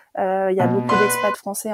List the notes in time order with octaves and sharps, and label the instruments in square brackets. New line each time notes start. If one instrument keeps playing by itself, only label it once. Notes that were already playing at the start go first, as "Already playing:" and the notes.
[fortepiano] B2 [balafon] A#3
[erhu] B4 [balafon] D5 F#5 [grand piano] C6 F#6